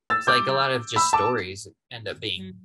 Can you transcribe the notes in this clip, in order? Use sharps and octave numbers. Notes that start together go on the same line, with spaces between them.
E6 A6
D6 G6
B5 E6
A5 D6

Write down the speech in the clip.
It's like hmm. a lot of just stories end up being hmm.